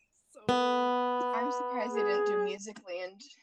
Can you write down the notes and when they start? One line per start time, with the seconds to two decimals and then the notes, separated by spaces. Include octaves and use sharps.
0.49 B3
1.89 G#4